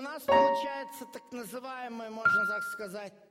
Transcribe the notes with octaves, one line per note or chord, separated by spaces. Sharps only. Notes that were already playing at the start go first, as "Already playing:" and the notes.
C#5 A#5
F6